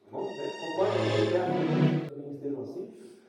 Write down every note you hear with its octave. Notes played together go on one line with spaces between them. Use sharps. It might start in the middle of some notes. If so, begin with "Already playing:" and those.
A#5
A2 E4 G#4 C5 C#5 A6
D3 D#3 F#3 B3 E4